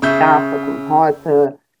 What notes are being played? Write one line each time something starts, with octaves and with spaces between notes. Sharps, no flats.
C#3 E5 G6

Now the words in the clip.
Frapa, com Rota,